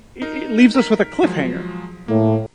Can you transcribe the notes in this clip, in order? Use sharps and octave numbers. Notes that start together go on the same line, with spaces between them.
D#4 A#4
A#4 B6
F3 F#3 G#3
A2 A#3